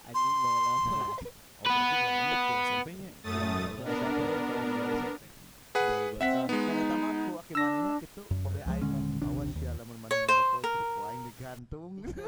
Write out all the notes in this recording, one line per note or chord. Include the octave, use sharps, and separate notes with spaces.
C6
B3 B4
F#2 A3 D#6 A6
B3 D4 A#4
G#4 B4 F#5
C4 E5 F#5 B6
G#3 B3 D#4
D#4
D4 E6 A#6
F#2
C#2 F3 G#3
D#1 D3 G#3 C#4
A#1 D#2 C3 D4
D#2
C#5
C5
A#4